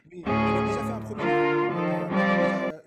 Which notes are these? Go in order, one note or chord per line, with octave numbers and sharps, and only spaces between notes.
D2 A2 C#4 G#4
A2
D3 F4 A#4
D#3 F3 A4
F3 G3 C4 D5